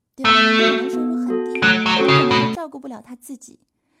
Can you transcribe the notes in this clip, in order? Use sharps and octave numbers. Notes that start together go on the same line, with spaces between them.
A3 B3
F#4 A4
B3
F#4 A4
F#3 A3
F#3
C#4 F#4 A4 C#5
C#3
B2 A3